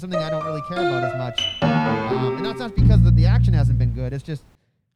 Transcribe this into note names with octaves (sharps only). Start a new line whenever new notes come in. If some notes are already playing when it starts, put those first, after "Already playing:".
D#5
D6
F4
E5
F#7
D#2
A2
C3
A#1 G3